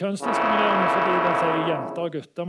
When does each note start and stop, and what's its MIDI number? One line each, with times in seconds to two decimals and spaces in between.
0.22 2.12 32
0.22 2.12 41
0.22 2.12 49
0.22 2.12 58
0.22 2.12 64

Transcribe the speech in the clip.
kjønnsdiskriminerende fordi den sier jenter og gutter,